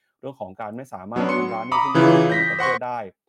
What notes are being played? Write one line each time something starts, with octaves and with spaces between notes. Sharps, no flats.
F#3 B3 C#4 D4
C6 C#7
A#5 B5 D6 D#6
C#3 E3 E4 F4
G6 A#6 B6
C5 F#5 C6 C#6